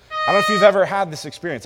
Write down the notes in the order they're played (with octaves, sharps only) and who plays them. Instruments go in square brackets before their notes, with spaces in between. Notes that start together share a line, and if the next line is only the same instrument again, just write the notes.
[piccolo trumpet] D#5